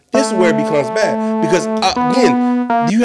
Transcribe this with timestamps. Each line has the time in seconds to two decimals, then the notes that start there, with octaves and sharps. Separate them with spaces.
0.14 A3
1.96 B3
2.70 A#3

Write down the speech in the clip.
this is where it becomes bad. Because uh, again, you